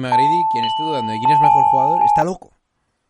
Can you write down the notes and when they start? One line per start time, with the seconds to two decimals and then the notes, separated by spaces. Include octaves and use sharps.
0.12 A5
0.63 F#7
1.25 A5
1.44 G#5
2.01 G#5